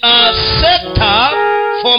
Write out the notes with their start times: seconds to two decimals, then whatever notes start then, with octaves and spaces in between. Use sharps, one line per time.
0.18 F#3 A4
0.80 E3 F#3
1.32 G#4 A#4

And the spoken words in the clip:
a setup for